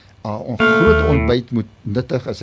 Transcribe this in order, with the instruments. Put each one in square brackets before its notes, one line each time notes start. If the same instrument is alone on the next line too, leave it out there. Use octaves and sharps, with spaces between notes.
[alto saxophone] A3 [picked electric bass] A#3 [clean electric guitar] F5
[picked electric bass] D#2
[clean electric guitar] A2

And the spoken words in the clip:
'n uh, groot ontbyt moet nuttig is.